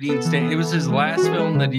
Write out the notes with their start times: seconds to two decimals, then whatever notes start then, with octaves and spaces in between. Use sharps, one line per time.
0.09 B3 A4
0.25 E3
0.41 B3
0.58 E3
0.74 E3
0.90 G#3
1.06 C#4
1.17 F#4
1.22 E3 G#4
1.32 A4
1.38 G#3 B4
1.55 C#3